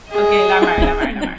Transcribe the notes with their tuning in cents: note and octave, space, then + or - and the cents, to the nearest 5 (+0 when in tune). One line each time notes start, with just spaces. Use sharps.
G#4 +0 D#5 +40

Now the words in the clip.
oké, laat maar, laat maar, laat maar.